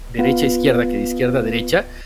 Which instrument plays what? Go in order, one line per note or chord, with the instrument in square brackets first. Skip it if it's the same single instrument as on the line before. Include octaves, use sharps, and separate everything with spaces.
[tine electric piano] B3 F4 B4 F5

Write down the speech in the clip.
derecha a izquierda que de izquierda a derecha,